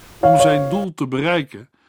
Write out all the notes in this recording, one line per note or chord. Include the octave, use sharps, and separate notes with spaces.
C#5 F5
C#5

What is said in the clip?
om zijn doel te bereiken,